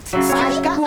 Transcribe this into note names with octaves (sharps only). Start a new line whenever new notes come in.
C#3 F#3 E5
C#5
E5